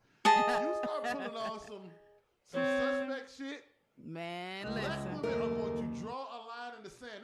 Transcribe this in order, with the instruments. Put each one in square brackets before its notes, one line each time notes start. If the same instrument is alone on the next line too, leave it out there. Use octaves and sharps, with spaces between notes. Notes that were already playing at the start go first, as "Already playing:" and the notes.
[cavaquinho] G#4 D#5 A5
[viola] C4 [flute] C#5
[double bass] C#2 G#3
[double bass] F#1 D#2 [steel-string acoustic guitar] A3 A#4